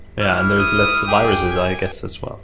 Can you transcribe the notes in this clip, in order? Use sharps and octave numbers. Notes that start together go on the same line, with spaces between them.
E3 F6
D#6
G4 G#4 G5
G#5